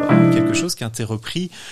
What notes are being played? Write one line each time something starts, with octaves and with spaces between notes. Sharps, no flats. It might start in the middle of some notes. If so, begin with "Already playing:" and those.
Already playing: D4 D#4
C3 F3 G#3 E4